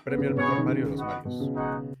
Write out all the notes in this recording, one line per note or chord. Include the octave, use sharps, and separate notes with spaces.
B3
C#3
C#3
B2 B3 G#4 C#5
C#3
D#3
C#3
B3 F#4 D#5 F#5
B2
C#3
G#3 D#4 F#4 D#5 F#5